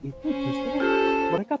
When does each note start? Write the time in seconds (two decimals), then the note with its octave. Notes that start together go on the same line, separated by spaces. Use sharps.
0.22 C#4 C5
0.80 F4 G4 A4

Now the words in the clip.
itu justru mereka